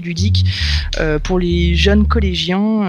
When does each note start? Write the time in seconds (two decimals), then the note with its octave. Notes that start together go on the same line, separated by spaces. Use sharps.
0.18 F#2
0.60 D2
0.81 D1
1.50 D2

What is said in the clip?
ludiques euh, pour les jeunes collégiens.